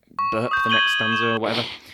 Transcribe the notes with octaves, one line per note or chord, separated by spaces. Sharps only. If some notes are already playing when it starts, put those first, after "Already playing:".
C#6
D#6 G6
G6 G#6 D#7 F#7 G7
E7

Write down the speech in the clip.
burp the next stanza or whatever.